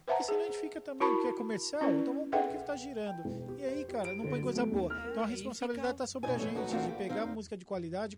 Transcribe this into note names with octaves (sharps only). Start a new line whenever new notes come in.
B4 C5 E5 F#5 A5 A#5
G#4
E4 F#4 A#4 A5 B5 C#6
C#4 E4 B4 D5
G#4 A4 B4 E5 F#5 G5
G5
E1
G4
C5
G4
D7
D3
F#3
A3
D#2
F6
A#4
B2 D#4 G#5
G#2 E3 A3 C#5
A2 D#4 F#4 A4 B4
A3 A#3 C4 D4 F4 F#4
G4
C4 D#4 F5